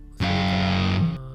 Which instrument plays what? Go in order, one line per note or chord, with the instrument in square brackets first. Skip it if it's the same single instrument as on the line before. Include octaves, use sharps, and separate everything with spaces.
[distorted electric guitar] F#2 F5